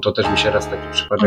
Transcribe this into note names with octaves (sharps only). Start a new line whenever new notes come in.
D2 D#4 G#4 G#5 A5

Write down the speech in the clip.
to też mi się raz taki przypadek